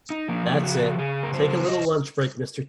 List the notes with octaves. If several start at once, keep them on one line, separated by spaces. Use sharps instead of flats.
D#4
F3 A#3
A#3
C#3 F#4
C#3 G#4
A#4
F#3 C5
C3 D#5